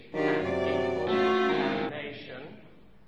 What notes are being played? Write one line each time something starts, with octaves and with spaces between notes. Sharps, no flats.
D#3 F#3 D4 F4 G4
F#2 C3 D5
A3 C#4 F4 F#4
G#1 E4 A#4